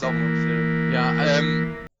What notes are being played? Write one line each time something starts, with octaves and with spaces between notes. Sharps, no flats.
E3 A#3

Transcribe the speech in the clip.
auch nur ein Film. ja, also, Ähm,